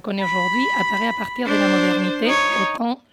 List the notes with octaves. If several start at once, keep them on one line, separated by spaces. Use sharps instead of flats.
B5
D4 C5
D#4 C#5